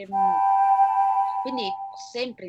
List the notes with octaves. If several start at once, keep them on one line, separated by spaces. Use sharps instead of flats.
G5 A5 B5